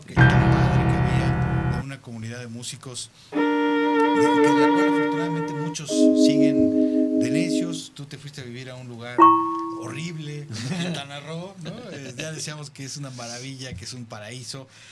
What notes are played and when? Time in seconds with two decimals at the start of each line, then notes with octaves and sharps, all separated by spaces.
0.16 E1 C2 G6
3.32 D4 A#4
5.89 C4 D#4 G#4 D#5
9.18 E4 A#5 C#6